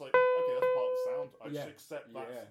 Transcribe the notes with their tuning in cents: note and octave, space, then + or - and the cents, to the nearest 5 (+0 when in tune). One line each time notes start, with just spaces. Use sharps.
B4 +35
B4 +45